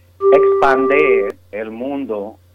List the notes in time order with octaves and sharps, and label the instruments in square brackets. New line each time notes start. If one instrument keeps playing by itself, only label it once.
[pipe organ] G4